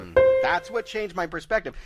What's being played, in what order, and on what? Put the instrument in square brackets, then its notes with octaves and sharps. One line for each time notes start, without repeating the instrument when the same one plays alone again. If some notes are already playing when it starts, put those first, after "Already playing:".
[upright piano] C5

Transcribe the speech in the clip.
Mm. That's what changed my perspective.